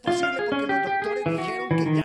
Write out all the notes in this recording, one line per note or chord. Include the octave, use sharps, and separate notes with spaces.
F4
F5
G#4
C#4
G4
G4
G#4
E3
F#4
E3
D#3